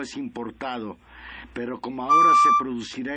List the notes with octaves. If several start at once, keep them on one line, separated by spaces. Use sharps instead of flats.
D6